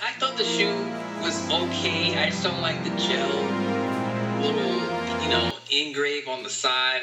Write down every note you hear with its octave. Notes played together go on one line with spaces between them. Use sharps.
F3 A#3 E4 A#4
A#2 G#3 E4
G2 F3 C4 E4
G2 E3 G3
F2 C3 F3
E3 G3 A#3 F4 A#4
G#2 G3 C4 F4 A#4
A#2 G#3 C4 E4
F3 A#3 F4 A#4
F2 E3 A#3 F4 A#4